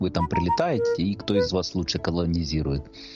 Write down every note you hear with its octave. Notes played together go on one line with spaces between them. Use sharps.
B5
A#5
A#5
A#4
B4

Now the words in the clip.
Вы там прилетаете, и кто из вас лучше колонизирует.